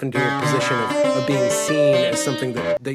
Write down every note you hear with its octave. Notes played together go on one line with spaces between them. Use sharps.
C#3
D3
B2
D4
C4
G3
A3
D5
F3
D#4
E2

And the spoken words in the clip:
into a position of of being seen as something that that